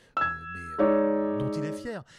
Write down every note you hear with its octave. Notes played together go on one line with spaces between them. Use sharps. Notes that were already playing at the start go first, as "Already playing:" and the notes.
E6 G#6
G#3 D#4 C#5 D5